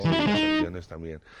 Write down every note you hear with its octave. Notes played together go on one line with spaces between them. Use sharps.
E3
E4
D4
G#3
D#4